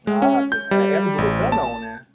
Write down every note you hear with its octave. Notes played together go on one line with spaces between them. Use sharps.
G#3
C#4
G6
G3
A1
A5